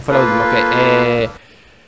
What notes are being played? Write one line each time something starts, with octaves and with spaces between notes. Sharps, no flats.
A#3 F4 A4 B4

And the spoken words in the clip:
fue la última. Ok. Eh,